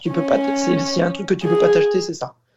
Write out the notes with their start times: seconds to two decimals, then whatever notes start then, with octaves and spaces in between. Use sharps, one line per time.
0.11 C#4
1.43 G#4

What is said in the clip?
Tu peux pas. S'il y a un truc que tu peux pas t'acheter, c'est ça.